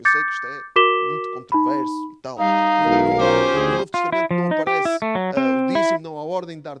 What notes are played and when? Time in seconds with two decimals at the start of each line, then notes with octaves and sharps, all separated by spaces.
0.05 D6 G6 A6 C#7
0.76 F#4 A#4 D6 B6 E7 G7
1.52 D#4 B5
2.39 G3 D#4 F5
2.85 B1 G#3 E4 A#4
3.19 C#4 F4 G4 C5
3.53 D2 G#4
3.94 F4
4.12 E4
4.31 F3
4.51 D#4
4.67 G4
4.85 E4
5.02 A3
5.15 F#3
5.37 C4
5.75 E4